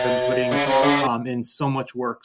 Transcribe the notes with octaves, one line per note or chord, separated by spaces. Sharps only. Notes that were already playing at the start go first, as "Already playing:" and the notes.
Already playing: B2
C#3
C3
C#3